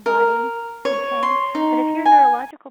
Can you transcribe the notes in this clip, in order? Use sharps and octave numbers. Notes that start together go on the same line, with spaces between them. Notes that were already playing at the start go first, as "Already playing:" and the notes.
A#4
C#5
C6
D#4
G#5